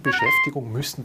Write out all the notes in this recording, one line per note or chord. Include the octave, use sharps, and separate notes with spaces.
C#5
F#5
A#5
C6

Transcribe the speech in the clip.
Beschäftigung müssen